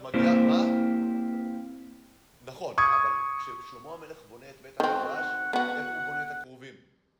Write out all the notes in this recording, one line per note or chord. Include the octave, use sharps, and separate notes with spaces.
A#3 C4 E4 G4 C5
C#6 D#6 G#6
D#3 C4 F#4
F#5
B3 F#4 F#5